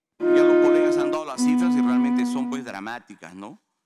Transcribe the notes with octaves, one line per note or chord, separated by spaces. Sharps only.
D#4 F4
B3